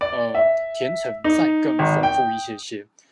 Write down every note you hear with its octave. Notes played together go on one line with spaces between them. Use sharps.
D5
E5
D#4
G#1
G5